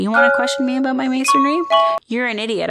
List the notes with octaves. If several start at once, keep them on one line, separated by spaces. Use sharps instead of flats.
C#5 G#5 F6 F#6
C#6 D#7
E5 G#5 C#6 F#7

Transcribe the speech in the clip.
You want to question me about my masonry? You're an idiot.